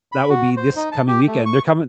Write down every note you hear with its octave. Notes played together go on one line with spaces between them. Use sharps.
B5
F#4
C5
D#4
A5
G4
A3
C#6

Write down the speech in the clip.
That would be this coming weekend. They're coming.